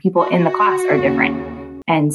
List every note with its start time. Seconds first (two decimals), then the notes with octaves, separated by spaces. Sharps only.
0.18 F#4
0.93 D#2 C#3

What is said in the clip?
people in the class are different. And